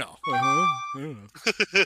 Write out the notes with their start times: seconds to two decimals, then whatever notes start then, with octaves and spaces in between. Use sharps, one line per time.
0.24 C#6
0.33 G5
0.42 D6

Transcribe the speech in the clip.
No, uh-huh. I don't